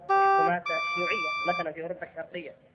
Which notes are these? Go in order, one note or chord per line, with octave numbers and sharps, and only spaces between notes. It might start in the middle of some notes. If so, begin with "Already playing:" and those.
G4
D6